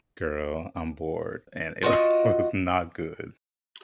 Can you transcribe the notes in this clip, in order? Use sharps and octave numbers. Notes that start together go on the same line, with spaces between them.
F4 F#4 D#5